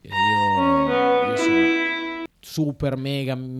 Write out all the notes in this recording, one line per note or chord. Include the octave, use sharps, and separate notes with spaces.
A#5
C#4
B3
E4